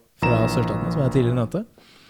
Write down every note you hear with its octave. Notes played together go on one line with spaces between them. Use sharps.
A#1 E3 A#5 E7